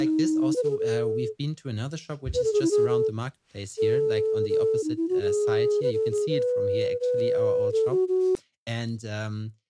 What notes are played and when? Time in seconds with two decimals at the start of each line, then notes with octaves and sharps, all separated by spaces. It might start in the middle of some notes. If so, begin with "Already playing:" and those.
Already playing: D#4
0.56 B4
0.63 A4
0.71 G#4
0.78 A4
2.35 B4
2.44 A4
2.53 G#4
2.62 E4
2.71 G#4
2.89 A4
3.78 A4
4.49 A4
4.84 D#4
4.97 E4
5.09 F#4
5.22 G#4
5.83 B4
5.93 A4
6.11 G#4
6.29 B4
7.00 B4
7.72 A4
7.90 F#4
8.08 F#4